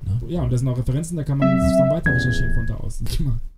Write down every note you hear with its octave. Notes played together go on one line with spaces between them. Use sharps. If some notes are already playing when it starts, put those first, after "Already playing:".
F#3 C4 E5
A1 E2 G#6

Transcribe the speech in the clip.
Ne? Ja, und da sind auch Referenzen, da kann man Ja. dann weiter recherchieren von da aus.